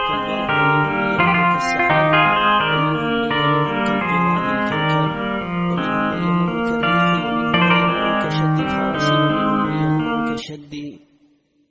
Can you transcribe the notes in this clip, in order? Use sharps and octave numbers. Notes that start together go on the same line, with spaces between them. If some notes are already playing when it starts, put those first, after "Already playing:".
Already playing: G#4 C5
G#3 C4
D3 G4 A#4
G3 A#3
F3 F4
G4
F4
C4
F4
D#3 D#4 G4
F4 G#4
G#3 C4
G#4 C5
D#3 A#4 D5
A#3
D3 A#4 D5
G3 A#3
F3 G#4 C5
G#3 C4
D#3 A#4 D5
G3 A#3
F3
G#3 C4
F3
A#3
F3 D5 F5
A#3
F3 D5
C5
A#4 D5
G#3 C4
D#3
G3 C4
D3 D#4
G#3 C4
D#3
A#3